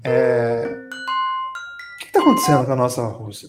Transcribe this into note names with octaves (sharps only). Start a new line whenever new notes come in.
A#4
C4
F#6
C6
F6
B6
C6
F#5